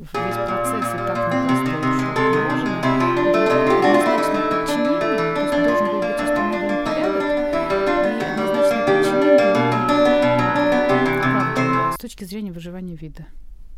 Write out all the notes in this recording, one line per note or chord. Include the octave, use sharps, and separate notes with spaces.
A#2 G#4
G3
A#2
C4
A#2
G3
A#2
C4
C3
D#3
C3
G#3
C3 A4
D#3
C3
G#3
C3 E4
F3
D4
A3
D4
C3 D#4
F3 G4
D4 F#4
F4
A3
E4
E3 D#4
A3
E3
D4
E3
A3
E3
D4
A2 D4
F3
D4
A#3
A2 D4
F3
D4
A#3
E3 D#4
G3
D4
B3
E3 E4
G3
D4 F4
B3
D#3 F#4
G3
D4
A#3
D#3 G4
G3
D4
A#3
B2
F#3
D4
B3
B2
F#3
D4
B3
C3 G4
E3
C3
A3
C3 C5
E3